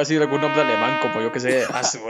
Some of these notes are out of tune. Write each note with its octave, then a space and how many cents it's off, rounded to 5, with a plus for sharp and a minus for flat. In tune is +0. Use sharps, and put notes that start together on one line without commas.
D#4 -10